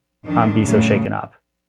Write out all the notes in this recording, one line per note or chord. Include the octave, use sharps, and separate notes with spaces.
F2 D#3 D4
F2 A2 C#3 F#3 G3